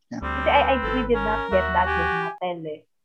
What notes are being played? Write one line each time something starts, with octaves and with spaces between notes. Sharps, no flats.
D2 G3 C4
B4
G#1 A4
C#4 A#4
D#2 F#4 E5
G4 G#5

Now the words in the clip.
Yeah. Kasi I, I, we did not get that with Mattel eh.